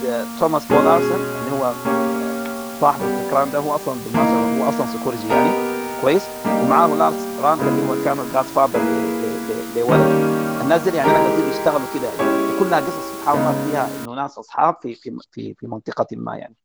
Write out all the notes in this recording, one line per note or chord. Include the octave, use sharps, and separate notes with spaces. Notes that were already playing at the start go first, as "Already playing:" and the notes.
Already playing: A#3
B2 G#3 C#4 G#4
A#3 C#4 G4 C#5
G3 B3 G4
E3 A#3 D#4 A#4
B3 G4 A#4 D#5
G3 A#3 D#4 G4
C#3 G#3 B3 E4 G#4
A#3 E4 G#4 B4
D#3 G3 A#3 C#4 G4
E3 G#3 D#4 G4 A#4
G#3 C#4 E4 G4 C#5
C#3 G#3 B3 D#4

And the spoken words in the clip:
توماس بول ارسن اللي هو صاحبه السكران ده هو أصلا بالمناسبه هو أصلا سكورجي يعني. كويس ومعاه لارس رانت اللي هو كان الجاد فاذر لولده. الناس دي يعني أنا قصدي بيشتغلوا كده يعني. وكلها قصص سبحان الله فيها إنه ناس أصحاب في في في في منطقة ما يعني.